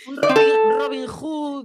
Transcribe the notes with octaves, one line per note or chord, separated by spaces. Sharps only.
D5
C4
A4